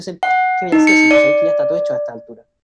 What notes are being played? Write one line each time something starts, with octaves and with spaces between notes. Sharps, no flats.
F#5
D#4
C#7
D5